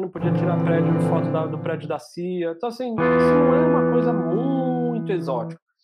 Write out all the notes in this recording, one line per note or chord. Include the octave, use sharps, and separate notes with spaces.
A#2 D3 E3 F3 C4
E3 B3 F4